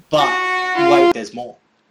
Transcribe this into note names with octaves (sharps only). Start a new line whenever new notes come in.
F#4
F4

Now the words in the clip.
But, wait, there's more.